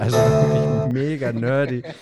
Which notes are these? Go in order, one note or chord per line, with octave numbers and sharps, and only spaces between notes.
D2 A2 C3 A3 A4 D#6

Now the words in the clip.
Also wirklich mega nerdy.